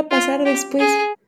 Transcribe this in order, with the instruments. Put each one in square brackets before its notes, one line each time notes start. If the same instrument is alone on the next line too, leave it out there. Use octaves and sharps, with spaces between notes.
[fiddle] F4
G4
G#4